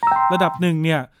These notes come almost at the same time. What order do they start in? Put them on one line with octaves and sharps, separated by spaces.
A#5 E6 G5 C6